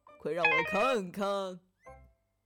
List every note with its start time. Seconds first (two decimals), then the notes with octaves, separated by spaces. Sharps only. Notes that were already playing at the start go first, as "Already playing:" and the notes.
0.45 G#5
0.52 C5
0.58 A#4
0.65 D#5